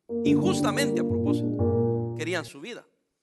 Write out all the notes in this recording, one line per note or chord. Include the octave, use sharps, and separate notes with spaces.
A#3
D3
G3
D3
A#3
F4
A#2
D4
G#3
A#2